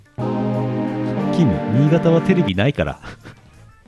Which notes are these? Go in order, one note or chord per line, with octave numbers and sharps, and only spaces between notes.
B2 G#3 C4 D#4
D3 G3 A#3 D4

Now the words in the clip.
キム新潟はテレビないから。